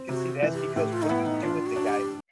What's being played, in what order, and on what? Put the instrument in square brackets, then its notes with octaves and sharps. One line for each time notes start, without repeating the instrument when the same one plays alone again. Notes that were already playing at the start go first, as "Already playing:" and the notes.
Already playing: [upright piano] C4
[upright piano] C3 [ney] F#4
[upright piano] E3
[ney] G4
[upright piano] A2 [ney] G4
[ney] F4
D#4
[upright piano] B3 [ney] E4
[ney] D#4
[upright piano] D4 [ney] F4
[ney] F#4
[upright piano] D4
[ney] G4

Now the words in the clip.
could see that is because what do you do with the guy?